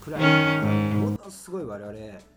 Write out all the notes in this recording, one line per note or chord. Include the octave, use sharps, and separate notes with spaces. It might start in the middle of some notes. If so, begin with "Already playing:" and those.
D#3 C#4
G#2